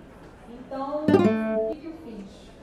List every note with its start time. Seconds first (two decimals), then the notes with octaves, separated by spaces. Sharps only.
1.08 D4
1.14 G4
1.19 F4
1.24 A3